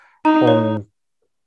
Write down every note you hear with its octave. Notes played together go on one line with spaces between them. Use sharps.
D#4 A#5
C#5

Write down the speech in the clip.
Und